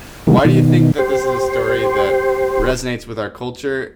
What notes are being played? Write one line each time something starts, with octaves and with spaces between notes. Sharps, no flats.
C3 D#3 E3 G3 G#3 A#3
B2 D#3
G4 C5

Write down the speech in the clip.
Why do you think that this is a story that resonates with our culture?